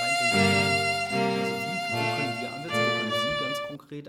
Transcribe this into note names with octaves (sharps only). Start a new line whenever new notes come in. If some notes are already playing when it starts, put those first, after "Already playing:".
Already playing: F5
G2 D3 G3 A#3
C3 G3 A#3 F5
A#2 A3
A#2 A3 D5
D5